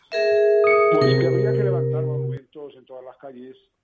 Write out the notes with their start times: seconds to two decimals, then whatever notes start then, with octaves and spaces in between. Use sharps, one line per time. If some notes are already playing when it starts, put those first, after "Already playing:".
0.12 G#4 A#4 E5
0.64 D#6 C#7
1.01 C3 A#4